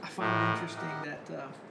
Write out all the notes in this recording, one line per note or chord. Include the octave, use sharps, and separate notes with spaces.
A2 E4 G4 A#4 D#5 F#5
E4 G4 A#4 D#5 F#5